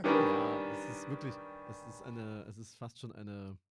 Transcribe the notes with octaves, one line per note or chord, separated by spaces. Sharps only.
D#3 G3 C#4 D4 A#4 B4